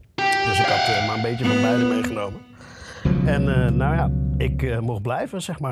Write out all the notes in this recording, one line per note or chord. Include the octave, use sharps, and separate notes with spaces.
G4
F5 F#5
B3
C#2 B2 F3 F#3